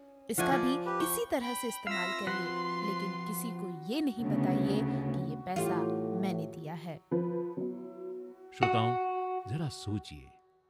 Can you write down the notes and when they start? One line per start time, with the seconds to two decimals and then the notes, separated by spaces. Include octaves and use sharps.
0.38 F3 A3 D4 F#5 G#5
0.52 F3 D5
0.86 G4 B4
1.00 G5 C#6
1.40 G5 B5
1.87 C4 F4 E5 F5 E6 A#6
2.27 F3 B4 F#5 C6
4.18 D2 C#3 B3
5.56 A2 E3 F4 G4
7.11 F3 B4
7.57 F#3 B3
8.63 F#4